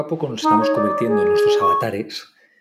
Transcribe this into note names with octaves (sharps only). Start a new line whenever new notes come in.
D#4
C#5
D5
G#4
C#6